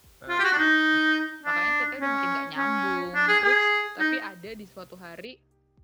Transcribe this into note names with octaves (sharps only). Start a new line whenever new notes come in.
F4
G4
F#4
D4
D#4
D4
C#4
C#4
D4
G#4
G#4
D#4